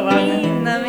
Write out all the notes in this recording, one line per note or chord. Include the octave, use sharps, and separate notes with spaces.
G3 B3 D4 G4
E3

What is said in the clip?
lá, né? menina, Volta